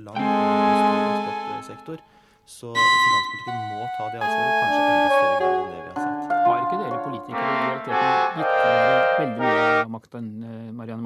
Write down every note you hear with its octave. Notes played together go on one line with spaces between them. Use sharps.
G#3 C4 A4 G5 G#5
C6 B6
F#5
A3 G#5
D4
C#5
F#4 G#4
D3
F5
F4
C#5
A3 A#3 C4
C4 F#4 G4 A4 G#5
A#4 C5 D5 D#5 F5 G5
D#4 G4 A#4